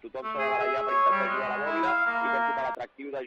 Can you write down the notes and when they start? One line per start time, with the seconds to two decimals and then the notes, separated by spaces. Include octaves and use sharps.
0.23 A3
0.38 G#4
0.60 E5
0.88 C#5
1.10 G3
1.27 G#3
1.66 E4
1.87 F5
2.06 A#3